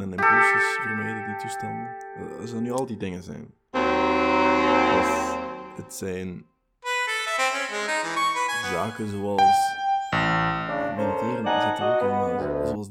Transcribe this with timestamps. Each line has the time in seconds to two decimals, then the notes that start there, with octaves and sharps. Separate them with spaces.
0.18 G4 A4
3.75 D#2 F#3 C4
6.85 B4
7.07 A4
7.26 E5
7.39 C4
7.54 C#4
7.71 G#3
7.88 D#4
8.04 E3
8.16 C#6
8.35 B4
8.48 G#5
8.63 B3
9.38 G5
10.12 A1
10.68 C#3 D4
10.97 C#4 A4 A#4 C5
11.45 D#4 D5 F#5 G#5 A5
11.81 F#4 D#5
12.01 B3
12.38 D2